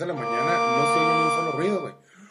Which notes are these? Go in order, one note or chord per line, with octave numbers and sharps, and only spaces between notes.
A#3 D6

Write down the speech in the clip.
de la mañana no se oye ni un solo ruido, güey.